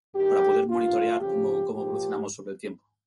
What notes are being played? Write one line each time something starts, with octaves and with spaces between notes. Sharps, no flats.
G2 D#3 G4
G2 D#3 F4
F2 C#3 F3 G4
A#2 F3 G4